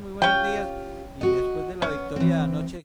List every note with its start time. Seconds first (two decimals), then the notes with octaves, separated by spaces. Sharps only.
0.22 C#4 F4 G4 F5 G5
1.21 F#4 D#5
1.82 B3 C#4
2.16 E3 C4